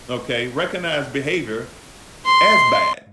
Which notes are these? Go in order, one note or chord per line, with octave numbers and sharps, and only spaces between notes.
C6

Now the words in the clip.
Okay, recognize behavior as bad.